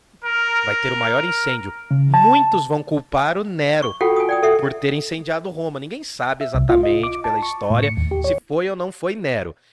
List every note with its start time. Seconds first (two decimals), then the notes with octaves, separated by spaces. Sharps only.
0.23 A#4
1.91 C#3
2.14 A5
3.82 C#6
4.01 F4 F#4 A4 F#5 G5
4.16 G#5 D#6
4.29 D5 G5 D#6
4.43 A4 E5 F#5
6.41 E5
6.55 C2
6.69 F4
6.83 D#5
7.03 D6
7.24 A5
7.43 C#6
7.70 A2
7.83 C#7
7.97 D#2
8.11 G4
8.24 C#5